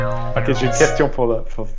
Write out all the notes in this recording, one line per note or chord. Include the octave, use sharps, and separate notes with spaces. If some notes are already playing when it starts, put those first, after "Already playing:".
Already playing: A#2 C5 D#5
A#2
F#5
C#5 F5
D#5 F#5